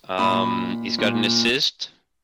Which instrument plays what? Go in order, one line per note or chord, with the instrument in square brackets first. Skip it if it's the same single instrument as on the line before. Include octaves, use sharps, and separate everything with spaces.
[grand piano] A#2 B5
A#2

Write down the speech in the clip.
Um, he's got an assist.